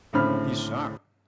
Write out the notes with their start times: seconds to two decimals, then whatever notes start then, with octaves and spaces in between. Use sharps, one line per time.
0.13 C#2 A2 D3 C4 B5 F6